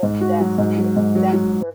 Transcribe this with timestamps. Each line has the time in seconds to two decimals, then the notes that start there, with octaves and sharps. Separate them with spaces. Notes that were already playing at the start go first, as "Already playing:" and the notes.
0.03 G#2
0.21 F#4
0.40 F#3
0.58 G#2
0.78 F#3
0.96 G#2
1.15 F#3
1.33 F#3